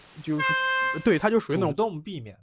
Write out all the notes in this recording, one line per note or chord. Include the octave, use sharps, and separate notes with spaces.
C5